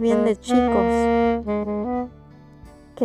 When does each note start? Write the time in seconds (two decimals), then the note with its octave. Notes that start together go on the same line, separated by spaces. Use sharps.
0.10 G#3
0.49 B3
0.68 A#3
1.45 G#3
1.65 G#3
1.84 B3